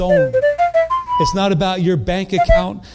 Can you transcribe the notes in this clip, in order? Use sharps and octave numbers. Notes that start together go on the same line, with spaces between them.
D5
C5
C5
D5
F5
E5
C6
B5
F5
E5